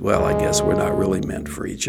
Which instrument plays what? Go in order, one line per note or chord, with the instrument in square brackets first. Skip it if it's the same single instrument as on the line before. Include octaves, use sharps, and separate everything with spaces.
[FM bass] D2 [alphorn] G#3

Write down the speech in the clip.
well, I guess we're not really meant for each